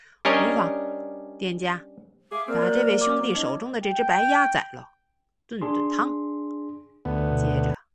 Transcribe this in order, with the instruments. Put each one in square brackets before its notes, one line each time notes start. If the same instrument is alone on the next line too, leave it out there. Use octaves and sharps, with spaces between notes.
[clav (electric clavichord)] G3 C#4 D4 A#4 C#5 D#5
[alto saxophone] G#4 [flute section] E5 F5 D6
[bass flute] A#3 [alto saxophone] C4 [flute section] A#4 D5 F6
[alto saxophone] F#3 [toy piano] C5 C#5
[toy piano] D6
[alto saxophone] C#4 [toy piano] D#4 [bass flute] D#5
[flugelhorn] G5
[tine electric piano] D4 G#4 C6
[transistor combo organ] D2 B3
[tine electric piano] B2